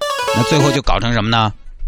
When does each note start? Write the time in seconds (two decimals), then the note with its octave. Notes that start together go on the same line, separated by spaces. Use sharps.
0.01 D5
0.10 C#5
0.19 B4
0.28 A4 C#5
0.59 C#4 E4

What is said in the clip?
那最后就搞成什么呢？